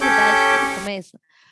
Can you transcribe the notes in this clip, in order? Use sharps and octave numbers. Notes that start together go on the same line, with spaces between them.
C#4 G4 A4 C#5 D6 G6